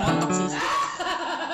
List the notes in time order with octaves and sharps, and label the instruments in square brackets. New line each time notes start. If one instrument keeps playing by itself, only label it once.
[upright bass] C#3
[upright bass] D3 [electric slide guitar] E3
[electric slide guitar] F#3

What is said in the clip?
montok sih.